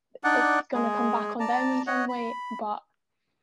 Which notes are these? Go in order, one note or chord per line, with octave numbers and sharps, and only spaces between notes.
D4 D#4 D5 F#5
G#3 G#4
D5 A5 A#5
C#5 D#5 F#5
B5